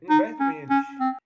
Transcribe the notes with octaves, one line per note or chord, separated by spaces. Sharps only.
D#4
C#4
C#4
C4